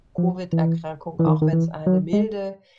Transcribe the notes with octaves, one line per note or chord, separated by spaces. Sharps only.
F3
E3
E3
D#3
D#3
E3
F#3
G#3